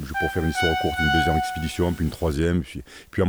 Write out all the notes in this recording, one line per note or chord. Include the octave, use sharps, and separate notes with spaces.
G5
F#5
F#5